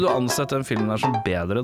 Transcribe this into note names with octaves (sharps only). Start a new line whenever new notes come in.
F#4 G4 D5
F#3 E4 F4
F4 G4
C#3 A5 A#5
G5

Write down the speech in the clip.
du ansett den filmen her som bedre